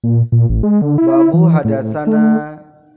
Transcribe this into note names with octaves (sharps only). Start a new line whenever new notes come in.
A#2
A#2
A1
G#3
D3
E4
E3
A2
A3